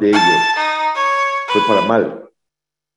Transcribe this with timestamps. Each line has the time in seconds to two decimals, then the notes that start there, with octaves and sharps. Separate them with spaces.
0.13 A5
0.56 D#4
0.95 C#5
1.48 B4